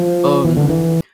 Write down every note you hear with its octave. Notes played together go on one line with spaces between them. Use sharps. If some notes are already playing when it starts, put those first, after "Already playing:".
Already playing: F3
E3
D3
E3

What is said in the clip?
嗯，